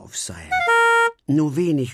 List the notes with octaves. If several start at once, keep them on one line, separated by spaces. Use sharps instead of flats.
F#5
F5
A#4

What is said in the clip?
aufs Seil. Nur wenig